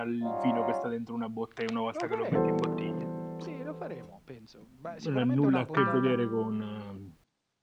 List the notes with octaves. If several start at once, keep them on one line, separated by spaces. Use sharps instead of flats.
F#3 G3 C#4 D#4 F4
E3 G3 B3 F#4 A4 C5
G3